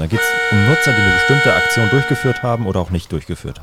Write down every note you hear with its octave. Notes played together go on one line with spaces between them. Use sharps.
A#4 F#5